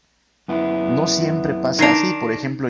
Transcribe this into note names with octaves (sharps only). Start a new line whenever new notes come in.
F#2 B3 E4
D#3 D4 D#4 C7 F7